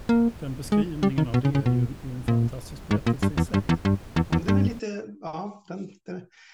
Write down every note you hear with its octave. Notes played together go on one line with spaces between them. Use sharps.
A#3
G#3
G3
D#3
B2
C#3
C#3
B2
A#2
G#2
A#2
G2
E2
G2
E2
G2
E2
E2
G2